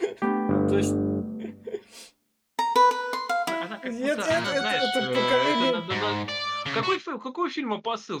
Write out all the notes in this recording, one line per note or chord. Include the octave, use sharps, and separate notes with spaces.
A3 B3 D4 G4
G1
A#5
B4
B4
C6
F5
E4
A#2
F#5
E4
G#2
D5
C#3
F#4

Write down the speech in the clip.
Ну, то есть, Она, она как Нет, будто, это- она, это- знаешь, это э, поколение- это Какой, какой фильма посыл?